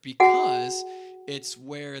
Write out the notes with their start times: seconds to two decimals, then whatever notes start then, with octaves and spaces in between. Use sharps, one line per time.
0.20 F#4 G#4 F#5 G#5